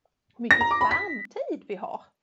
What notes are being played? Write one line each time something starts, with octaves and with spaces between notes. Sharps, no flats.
A#6
A#5
D6
B5
B6